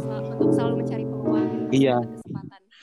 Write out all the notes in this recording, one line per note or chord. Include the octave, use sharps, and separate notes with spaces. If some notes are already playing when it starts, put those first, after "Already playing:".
Already playing: C2 C3 A3 C#4
C2 C3 F3 A3 C#4
A#2 A3 D#4 F#4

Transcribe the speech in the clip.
sel untuk selalu mencari peluang gitu pasti iya. kesempatan.